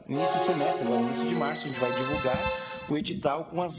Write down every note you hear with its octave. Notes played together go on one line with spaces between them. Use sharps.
F4 F#4 G#4 C#5 F#5
A#3 F#4
B6
C5 A5 E6